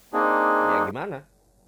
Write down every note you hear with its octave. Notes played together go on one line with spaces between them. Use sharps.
A#3 C4 D4 D#4 G#4